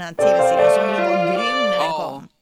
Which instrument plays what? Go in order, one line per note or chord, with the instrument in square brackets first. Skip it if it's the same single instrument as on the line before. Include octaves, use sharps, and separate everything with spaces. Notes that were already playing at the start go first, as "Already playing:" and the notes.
[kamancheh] C4 [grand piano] A4 D5
[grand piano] C5 F5
C5
[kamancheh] A3 [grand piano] A4 D5
[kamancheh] F4
D5